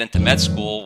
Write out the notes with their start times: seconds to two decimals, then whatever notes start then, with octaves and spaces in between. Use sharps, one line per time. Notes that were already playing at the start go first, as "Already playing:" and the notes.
0.14 F2
0.18 G#2
0.22 F#3
0.25 D#3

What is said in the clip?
into med school.